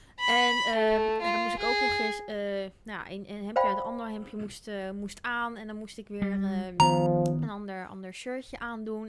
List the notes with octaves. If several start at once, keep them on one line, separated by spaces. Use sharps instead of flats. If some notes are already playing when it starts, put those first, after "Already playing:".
B5
A3
F4
G#4
C5 D5 F5 G5 B5
G3
D#3 F3 B3 A#5